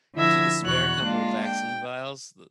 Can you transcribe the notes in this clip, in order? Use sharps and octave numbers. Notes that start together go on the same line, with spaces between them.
D3 F3 E4 E5 G#6 A#6
E2 B2 F#4 C#5 F#6
G#3 A#3 D4 F4
G5